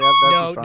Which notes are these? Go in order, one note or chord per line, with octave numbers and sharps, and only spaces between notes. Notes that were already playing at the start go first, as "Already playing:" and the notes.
Already playing: C#6